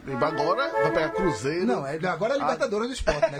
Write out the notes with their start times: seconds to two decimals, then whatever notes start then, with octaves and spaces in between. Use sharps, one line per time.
0.08 C#4
0.28 E4 A4
0.49 E4
0.69 A4 C#5
0.90 E4
1.11 A4 C5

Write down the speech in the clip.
E agora vai pegar Cruzeiro. Não, é, agora é a Libertadores do Esporte, né?